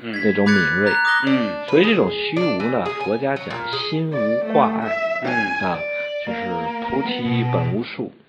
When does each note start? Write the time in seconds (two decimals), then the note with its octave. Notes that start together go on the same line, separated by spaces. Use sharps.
0.14 G#6 B6
0.46 B5 D6 F#6 G#6 A6 C#7
0.86 A#5 F#6
1.05 D6 D#6 F#6 A#6 G7
1.27 D4
1.68 B4
1.84 G#4
2.37 D4
2.60 E3
2.86 G#4
3.01 G#5
3.36 F#3
3.50 A#2
3.73 G#4
4.13 D5
4.45 A3
4.83 E5
5.26 G#5
5.74 D5
6.27 A#3
7.05 B3
7.25 B2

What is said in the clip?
那种敏锐，嗯，所以这种虚无呢，佛家讲心无挂碍，嗯。啊，就是菩提本无树。